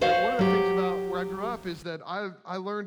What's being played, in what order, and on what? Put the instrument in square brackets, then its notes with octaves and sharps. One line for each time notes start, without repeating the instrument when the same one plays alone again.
[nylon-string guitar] F#4 C5 C#5 F5
F#3 G4